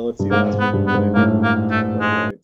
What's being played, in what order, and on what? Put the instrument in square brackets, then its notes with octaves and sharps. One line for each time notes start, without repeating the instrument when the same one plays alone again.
[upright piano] G2
[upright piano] G#2 [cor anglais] A#3
[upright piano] G#2
[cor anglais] B3
[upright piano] G2
[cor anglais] B3
[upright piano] G#2
[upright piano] A2 [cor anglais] A#3
[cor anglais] A#3
A3
G#3